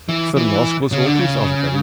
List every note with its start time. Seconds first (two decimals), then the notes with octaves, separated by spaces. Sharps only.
0.09 E3
0.37 E3
0.92 C#3
1.06 D3
1.19 C#3